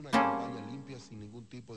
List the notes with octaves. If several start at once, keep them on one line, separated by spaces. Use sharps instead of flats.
G3 A#3 C4 C#4 G#4 A4